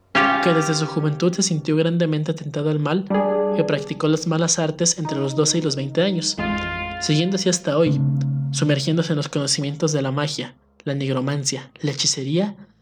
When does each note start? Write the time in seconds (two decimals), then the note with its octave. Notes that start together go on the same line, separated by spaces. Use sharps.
0.15 C#4 F4 G4
3.10 G3 D4 G#4
5.05 D#4
6.38 A1 F2 G#3 F4
7.86 C#3 A3 C4 D4